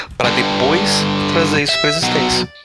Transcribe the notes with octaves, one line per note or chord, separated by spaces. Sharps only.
G2 D3
E5
B2 F#3